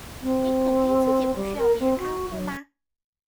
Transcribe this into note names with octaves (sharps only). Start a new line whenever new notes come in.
C4
G3
A#4
C4
F#4
F#3